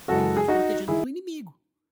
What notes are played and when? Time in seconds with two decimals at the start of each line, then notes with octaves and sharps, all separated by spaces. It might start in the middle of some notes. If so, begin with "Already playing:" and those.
0.08 F#2 C#3 E3 G#3 F#4 A4
0.37 G#4
0.48 D#4 F#4
0.88 D#3 E4 G#4